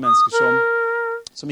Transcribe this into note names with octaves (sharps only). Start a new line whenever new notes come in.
D#6
A#4